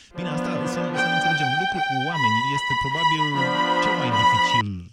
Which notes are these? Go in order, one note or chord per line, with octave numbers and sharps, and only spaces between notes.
F3 B3 D4
G5
G5
B5
B5
B5
F3 B3 D4 B5
B5